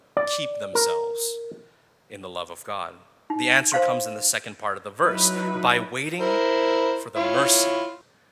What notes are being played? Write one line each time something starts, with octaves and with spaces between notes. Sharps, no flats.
D5
A#4
D#4
C5 F5 C6
F#3 D#4 E4 B4
E4 A#4 C5
E4 F4 C#5